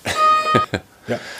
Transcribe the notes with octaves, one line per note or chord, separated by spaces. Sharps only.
D#5